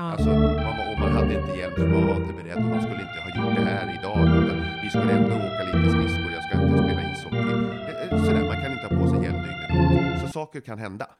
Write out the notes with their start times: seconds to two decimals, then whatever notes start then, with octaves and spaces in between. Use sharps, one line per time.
0.18 D2 D3 A3 E5
0.58 G5
0.97 D2 D3 G3 A#3 C#5
1.76 F2 E3 G3 A#4
2.56 A#2 A3 F5
2.74 G5
2.83 F5
3.09 F5
3.35 A2 G3 A#3 G5
3.76 G5
4.15 E2 E3 G3 A#3 G5
4.27 F5
4.40 G5
4.54 G5
4.94 A2 G3 A#3 F5
5.23 F5
5.34 E5
5.73 F2 E3 A#3 G5
6.53 F2 C#3 G3 A#3
7.32 A#2 G3 A#3 F5
7.72 E5
8.11 F2 D3 A3 F5
8.91 F2 C#3 F3 A#3
9.30 F5
9.69 E2 C#3 F3 A5
9.96 F5